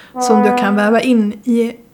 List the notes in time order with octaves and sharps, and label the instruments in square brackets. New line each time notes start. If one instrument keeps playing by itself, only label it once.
[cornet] B3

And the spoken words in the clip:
som du kan väva in i